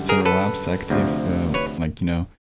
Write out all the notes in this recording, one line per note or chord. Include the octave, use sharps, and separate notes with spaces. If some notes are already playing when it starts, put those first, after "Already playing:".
Already playing: F#2 D3 G3
G#4 A#4
A4 B4
D2 C3 F3
B4 C#5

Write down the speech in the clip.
several apps active, uh, like you know,